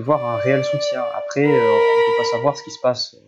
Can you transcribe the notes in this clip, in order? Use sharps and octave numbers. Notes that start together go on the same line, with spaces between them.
D5
A#4 B5